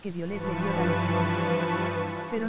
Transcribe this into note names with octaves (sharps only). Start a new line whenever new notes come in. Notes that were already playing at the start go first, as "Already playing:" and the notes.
G2 E3 F3 B4 A5 C#6